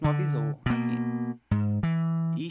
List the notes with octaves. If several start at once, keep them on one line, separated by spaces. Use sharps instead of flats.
D3
B2 A#3
G#2
E3